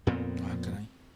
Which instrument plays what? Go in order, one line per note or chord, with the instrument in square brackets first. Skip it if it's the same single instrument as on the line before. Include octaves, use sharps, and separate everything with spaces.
[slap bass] F2 A#2 B3 C4